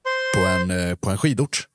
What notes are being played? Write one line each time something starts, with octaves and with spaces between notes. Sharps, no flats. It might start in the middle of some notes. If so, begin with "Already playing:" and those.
C5 C6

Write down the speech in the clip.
på en, på en skidort.